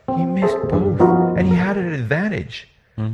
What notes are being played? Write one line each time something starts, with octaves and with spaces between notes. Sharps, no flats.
C4
G#4 A4 C5 E5 A5
G2
F3 B3 D#4 F4 F#4 A#4
A#4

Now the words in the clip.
He missed both, and he had an advantage.